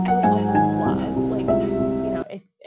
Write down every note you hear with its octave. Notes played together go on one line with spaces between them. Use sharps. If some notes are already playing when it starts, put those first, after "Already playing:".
Already playing: F#3
F#5
G#2 G#5
D#3 G#5
C2
C3
C#2 E5
C3